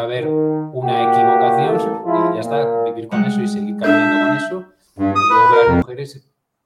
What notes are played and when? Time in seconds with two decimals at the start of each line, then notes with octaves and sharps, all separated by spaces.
0.17 D#3
0.83 A#2 F#4 G4
1.65 A1 A#3 A4
2.03 F3 G#3 E4 F4
2.40 A#2
3.11 G3 G#3 F#5
3.84 D4 E5 G6
4.98 G2
5.15 D#6
5.30 B4
5.52 A#4
5.67 F2